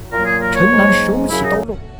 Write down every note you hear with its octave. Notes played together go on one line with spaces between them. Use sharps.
A#2 F#3 A#3 A#4
G#4
A#4
C#5
G#2 F#3 A#3
F#2 C#3 F#3 E4
D#4